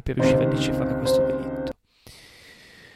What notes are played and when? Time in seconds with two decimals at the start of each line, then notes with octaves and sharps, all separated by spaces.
0.19 C#2 C3 D#3 C5
1.05 C5